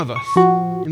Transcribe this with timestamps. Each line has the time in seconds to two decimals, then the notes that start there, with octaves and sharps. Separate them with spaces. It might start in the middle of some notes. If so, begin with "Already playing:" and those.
0.16 C#6
0.36 F3 F#4